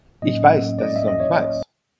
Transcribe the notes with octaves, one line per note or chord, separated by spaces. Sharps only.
A2 F#3 A#3 C#4 D#5
D5
D#5
E5
D#5
C#5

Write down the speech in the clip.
ich weiß, dass ich es noch nicht weiß.